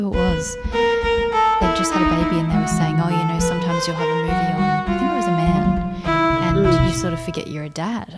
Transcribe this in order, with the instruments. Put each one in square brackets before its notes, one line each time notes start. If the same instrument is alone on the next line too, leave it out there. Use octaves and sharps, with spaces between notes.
[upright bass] C4 [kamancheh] B4
[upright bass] C4
A#3
[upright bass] B3 [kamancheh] A#4
[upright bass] C4 [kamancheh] A#4
[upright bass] B3
[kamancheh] A4
[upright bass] B3 [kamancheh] E4
[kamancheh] D#4
[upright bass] B3
[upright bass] A#3 [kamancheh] E4
[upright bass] G#3 [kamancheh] F#4
[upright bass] E3
D#3
[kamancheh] A4
[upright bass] F3 [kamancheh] B4
[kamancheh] C5
A#4
[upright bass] F#3 [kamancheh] F#4
[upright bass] G3 [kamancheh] F#4
[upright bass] G3 [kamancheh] F4
[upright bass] F#3
G3
F#3
F3
[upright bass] D#3 [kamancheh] E4
[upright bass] C#3
D3
C#3
[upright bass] C3 [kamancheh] E4
[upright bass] B2